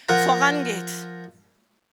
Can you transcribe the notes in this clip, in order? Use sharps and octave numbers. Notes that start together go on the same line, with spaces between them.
F3 A#4 F#5 A#5